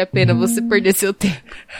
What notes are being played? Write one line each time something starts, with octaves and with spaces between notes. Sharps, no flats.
C3
A#2
A#3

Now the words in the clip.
a pena você perder seu tempo.